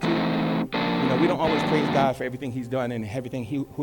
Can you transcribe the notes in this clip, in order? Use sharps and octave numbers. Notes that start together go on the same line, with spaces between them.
E3 A3 C4 D#4
F2 C#3 F3 A#3 D4
G2 D#3 F#3 A#3 D4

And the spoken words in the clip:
to You know, we don't always praise God for everything He's done and everything he, who